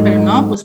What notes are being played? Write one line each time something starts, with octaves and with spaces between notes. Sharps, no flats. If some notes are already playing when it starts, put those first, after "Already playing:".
Already playing: G#2 F#3 A3 D#4